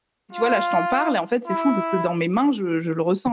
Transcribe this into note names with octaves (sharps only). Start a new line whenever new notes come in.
F4
E4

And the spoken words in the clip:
Tu vois, là, je t'en parle et en fait, c'est fou parce que dans mes mains, je, le ressens.